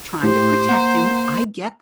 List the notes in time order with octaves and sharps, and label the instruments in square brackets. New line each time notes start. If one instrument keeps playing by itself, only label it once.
[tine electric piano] A2 A3 [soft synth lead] G4 [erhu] C5
[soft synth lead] A#3 [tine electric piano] F#5 A#5